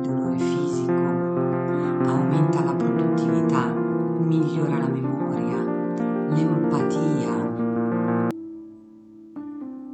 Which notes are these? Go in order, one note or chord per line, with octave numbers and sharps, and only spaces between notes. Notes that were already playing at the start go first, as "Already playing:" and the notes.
Already playing: C4 F4
C3
F3
F4
C4
C3
F3
F4
C4
C3
F3
F4
C4
C3
F3
E3
F4
E3
A#3
E3
F4
E3
A#3
E3
F4
E3
A#3
E3
F4
E3
A#3
G4
D4
F3
A#3
G4
D4
F3
A#3
G4
D4
F3
A#3
G4
D4
F3
A#3
A#2
A#3
A#2
F3
A#2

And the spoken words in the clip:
dolore fisico, aumenta la produttività, migliora la memoria, l'empatia.